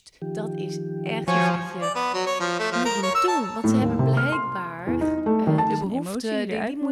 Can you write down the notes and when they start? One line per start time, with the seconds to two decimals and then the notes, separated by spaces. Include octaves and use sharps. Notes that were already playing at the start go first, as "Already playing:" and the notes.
0.22 D#3 F3 G4
1.28 F3 F#4 C5 C#5 G#5 C#6
1.82 D5
1.95 B3
2.14 F#3
2.26 C#5
2.40 F3
2.59 A3
2.72 F3
2.85 A#4
3.02 C#5
3.15 E6
3.28 A5
3.64 A2
3.81 D#2
3.99 C3
4.17 F6
4.32 C6
4.87 E2
5.01 D#4
5.26 A3
5.47 D#3
5.58 A5